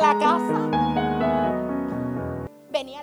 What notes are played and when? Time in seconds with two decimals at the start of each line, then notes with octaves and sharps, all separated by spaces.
0.01 G#3 A#5
0.24 B3
0.49 D#3
0.73 D#2 G#5
0.96 G#3 F#5
1.20 B3 E5
1.44 F#3 D#5
1.69 C#4
1.92 B2
2.16 E2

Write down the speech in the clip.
la casa, venía